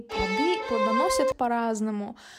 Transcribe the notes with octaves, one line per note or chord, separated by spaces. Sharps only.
A4
C5